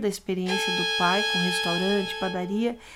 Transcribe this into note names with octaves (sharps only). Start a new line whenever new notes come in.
A4 G#5